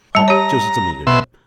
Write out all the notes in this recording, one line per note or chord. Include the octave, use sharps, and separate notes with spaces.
G3 A5
G4 C#5 A#5
B2 E5 C6